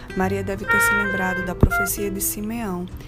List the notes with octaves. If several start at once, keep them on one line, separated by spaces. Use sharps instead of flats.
A#4
C5
F5